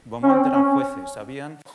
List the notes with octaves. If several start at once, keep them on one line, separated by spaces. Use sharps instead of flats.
C#4
C4
C#4